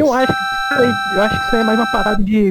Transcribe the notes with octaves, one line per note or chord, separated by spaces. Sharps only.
G5 E6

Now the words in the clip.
Eu acho que isso aí, eu acho que isso aí é mais uma parada de,